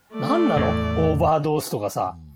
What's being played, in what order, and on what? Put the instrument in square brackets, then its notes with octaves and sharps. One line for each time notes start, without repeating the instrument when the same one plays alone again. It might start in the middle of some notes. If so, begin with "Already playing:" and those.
[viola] A3 D5
[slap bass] E2 A2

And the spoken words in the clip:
何なの？オーバードースとかさ。